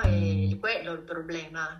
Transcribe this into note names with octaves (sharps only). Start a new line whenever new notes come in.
G2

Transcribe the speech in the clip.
È quello il problema.